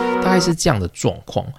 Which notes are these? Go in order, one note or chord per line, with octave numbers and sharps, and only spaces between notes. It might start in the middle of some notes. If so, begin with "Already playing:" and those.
Already playing: F#3 B3 A#4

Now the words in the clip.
大概是这样的状况。